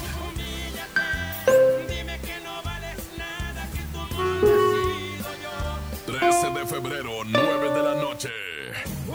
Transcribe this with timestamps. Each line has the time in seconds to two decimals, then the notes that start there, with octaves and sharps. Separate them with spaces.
0.96 G6
1.48 C5
4.16 F#4
4.43 G#4
6.22 F4
7.35 D4 C#5 D5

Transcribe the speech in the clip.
Humíllate, 13 de febrero, 9 de la noche.